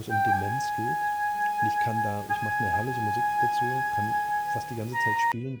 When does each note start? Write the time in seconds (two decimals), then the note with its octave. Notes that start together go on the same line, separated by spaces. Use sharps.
0.10 G5
0.27 G5
0.32 G#5
2.30 G#5
2.74 G#5
4.94 A#5
5.16 A#5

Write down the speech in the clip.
es um Demenz geht. Und ich kann da, ich mache eine herrliche Musik dazu, kann fast die ganze Zeit spielen,